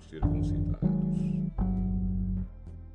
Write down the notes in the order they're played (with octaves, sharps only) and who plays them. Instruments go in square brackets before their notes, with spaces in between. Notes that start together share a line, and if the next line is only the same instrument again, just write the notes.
[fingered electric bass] G1 F2 D#3 D4
D#3 F#3 G#3
G1 F#3